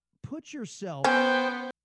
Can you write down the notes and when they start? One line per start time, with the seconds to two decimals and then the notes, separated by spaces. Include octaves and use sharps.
1.04 B3 C#4 C5 G5